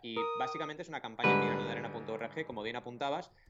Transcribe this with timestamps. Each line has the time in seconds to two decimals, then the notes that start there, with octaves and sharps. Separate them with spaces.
0.17 A#4 D#6
1.24 G#2 D3 G3 B4